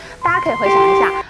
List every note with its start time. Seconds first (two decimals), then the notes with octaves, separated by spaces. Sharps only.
0.24 C6
0.66 G4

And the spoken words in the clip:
大家可以回想一下，